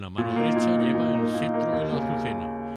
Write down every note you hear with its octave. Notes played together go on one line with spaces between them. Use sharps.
A#2
A#3 D#4
A#2
A#3 D#4
A#2
A#3 D#4
A#2
A#3 D#4
D#2
C#3 A#3